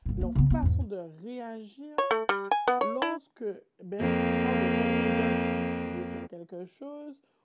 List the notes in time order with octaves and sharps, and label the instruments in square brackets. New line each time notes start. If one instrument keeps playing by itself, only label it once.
[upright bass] G1 A#2
A#3
C#3 B3
B3
E2 G#2
[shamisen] C#5
A3
G3
G#5
B3
C#5
E4
[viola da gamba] F2 A#3